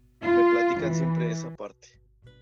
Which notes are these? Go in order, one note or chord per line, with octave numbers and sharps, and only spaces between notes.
F4
E3